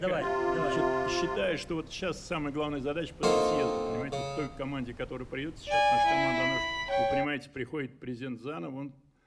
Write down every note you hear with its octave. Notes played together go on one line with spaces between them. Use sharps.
C3 F4
D3 A#3 C4 D#4 F4 C#5
C#3
D5 G#5
E4
B5
C#5 G5